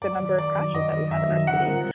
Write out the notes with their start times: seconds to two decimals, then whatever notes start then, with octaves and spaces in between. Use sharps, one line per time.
0.01 F#2 D5
0.20 D#3 F#3
0.39 F#2 D5
0.57 D#3 F#3
0.74 F#2 D#5
0.92 D#3 F#3
1.11 F#2 E5
1.29 D#3 F#3
1.47 D3 F#5
1.65 G3 C4 F4 A#4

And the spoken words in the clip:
the number of crashes that we have in our city,